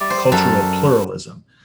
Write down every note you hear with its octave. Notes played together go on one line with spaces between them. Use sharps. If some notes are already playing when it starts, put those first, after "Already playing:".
Already playing: G3 D5 E5
C5
F#2 A4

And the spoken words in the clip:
cultural pluralism.